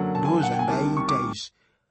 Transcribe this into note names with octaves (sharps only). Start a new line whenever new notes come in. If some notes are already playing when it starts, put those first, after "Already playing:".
Already playing: F#2 D3 F#3 A#3 F#5
A5
G#5
F#5
G5
G#5
C2 C3 D#3 A5
C#6
D6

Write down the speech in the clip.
ndo zvandaiita izvi?